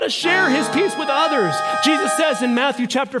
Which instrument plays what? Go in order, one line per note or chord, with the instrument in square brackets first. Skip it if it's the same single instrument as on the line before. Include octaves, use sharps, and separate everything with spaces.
[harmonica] D#3 A3 [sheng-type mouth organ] G#5
[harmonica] D#5 G5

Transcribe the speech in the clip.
to share his peace with others. Jesus says in Matthew chapter